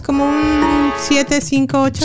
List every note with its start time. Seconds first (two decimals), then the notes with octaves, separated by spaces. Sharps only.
0.11 A3 C#4 G#4
0.62 E4